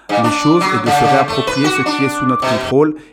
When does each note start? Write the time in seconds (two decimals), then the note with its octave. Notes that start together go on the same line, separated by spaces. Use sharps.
0.09 G2
0.24 D4
0.61 F#3
0.86 C#3
1.04 C#3
1.28 A3
1.47 B4
1.64 F#4
1.86 D4
2.42 B2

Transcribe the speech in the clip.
les choses et de se réapproprier ce qui est sous notre contrôle